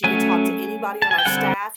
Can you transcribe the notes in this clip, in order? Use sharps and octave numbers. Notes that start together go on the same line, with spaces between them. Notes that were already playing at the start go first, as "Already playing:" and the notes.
F#3 A3 C#4 G#5
A5
G#5
G5
D3 G3 C4 F#5